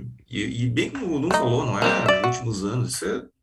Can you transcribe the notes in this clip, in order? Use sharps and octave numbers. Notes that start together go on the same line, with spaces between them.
A3 D#4
A#3 C4 G4
D5 E5
F#4